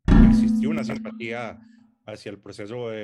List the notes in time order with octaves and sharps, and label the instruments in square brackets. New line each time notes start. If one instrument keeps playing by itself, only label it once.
[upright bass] A3 B3